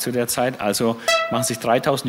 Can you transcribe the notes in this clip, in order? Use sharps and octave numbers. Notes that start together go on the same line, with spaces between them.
E5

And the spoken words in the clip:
zu der Zeit, also machen sich 3000